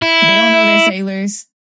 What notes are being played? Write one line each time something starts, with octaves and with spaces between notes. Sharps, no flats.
E4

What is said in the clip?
they don't know their sailors,